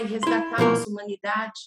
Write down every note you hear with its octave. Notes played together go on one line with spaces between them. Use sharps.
E4 C6
B2 F3 A#3 A#4